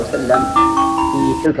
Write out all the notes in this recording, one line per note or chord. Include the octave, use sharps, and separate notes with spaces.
B4
C#4 E6
E4 D6
C#4 C#6
E4 B5
E4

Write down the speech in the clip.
وسلم في تلك